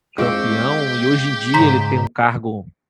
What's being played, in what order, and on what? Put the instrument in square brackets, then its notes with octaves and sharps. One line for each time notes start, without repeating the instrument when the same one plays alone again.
[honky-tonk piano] G#3 C4 F4 [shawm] G4 [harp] C#6 D6 E6
[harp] G#2 C#3 [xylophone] A#5 C6 B6